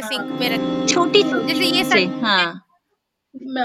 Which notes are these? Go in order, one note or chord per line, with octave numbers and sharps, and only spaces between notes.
D#3 C4
D3 F3
D#3 G3
D3 F3
D#3 G3
D3 F3
D#3 C4
D3
D#3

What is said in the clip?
हाँ। सिंक में रखिए। छोटी जैसे ये सब हाँ।